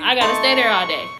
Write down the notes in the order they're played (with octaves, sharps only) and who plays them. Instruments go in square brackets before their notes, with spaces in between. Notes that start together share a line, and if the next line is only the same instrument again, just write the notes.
[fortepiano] A3 D#4 [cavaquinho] A5 [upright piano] C6 [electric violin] C#6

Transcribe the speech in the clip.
I got to stay there all day.